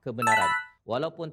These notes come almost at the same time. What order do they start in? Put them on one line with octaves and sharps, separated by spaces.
E6 A5 B6 F#6 B5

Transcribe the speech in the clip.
kebenaran. Walaupun